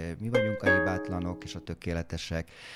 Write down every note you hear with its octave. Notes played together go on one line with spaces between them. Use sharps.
C5
D#4 G#4 C#5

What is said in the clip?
mi vagyunk a hibátlanok és a tökéletesek,